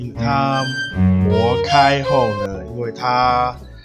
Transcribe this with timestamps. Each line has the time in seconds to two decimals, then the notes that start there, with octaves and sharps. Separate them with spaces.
0.18 A#2
0.54 G6
0.93 F#2
1.32 A#4
1.69 F5
2.04 C5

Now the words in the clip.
它磨开后呢，因为它